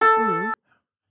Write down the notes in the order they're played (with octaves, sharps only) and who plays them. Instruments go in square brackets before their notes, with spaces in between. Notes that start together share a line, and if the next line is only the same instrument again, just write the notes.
[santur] A4